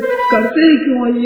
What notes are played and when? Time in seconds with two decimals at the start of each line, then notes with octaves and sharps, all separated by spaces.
0.03 C5
0.09 B4
0.16 B5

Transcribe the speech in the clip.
करते ही क्यों है?